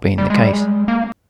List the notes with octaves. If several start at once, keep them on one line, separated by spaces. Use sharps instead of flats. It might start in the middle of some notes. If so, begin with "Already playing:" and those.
G3
G#3
G3
G#3
A#3